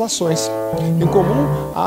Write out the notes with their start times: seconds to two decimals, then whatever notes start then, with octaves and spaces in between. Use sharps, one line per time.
0.24 A2
0.73 E3
1.02 C2 D3